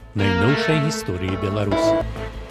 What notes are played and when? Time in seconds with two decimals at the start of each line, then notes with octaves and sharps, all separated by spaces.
0.19 A#3
0.48 A3
1.28 A3
1.71 E3 E4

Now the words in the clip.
найноўшай гісторыі Беларусі.